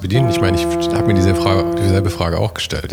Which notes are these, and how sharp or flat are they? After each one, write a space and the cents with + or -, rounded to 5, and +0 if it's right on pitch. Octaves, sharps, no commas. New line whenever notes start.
F3 -45